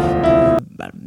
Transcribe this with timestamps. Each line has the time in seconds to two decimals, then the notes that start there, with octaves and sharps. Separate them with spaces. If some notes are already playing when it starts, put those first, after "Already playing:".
Already playing: E1 D2 D3 F3 F4
0.23 E4